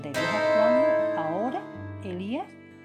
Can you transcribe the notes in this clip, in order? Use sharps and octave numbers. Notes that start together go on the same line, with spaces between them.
D#4 E4 A4 C5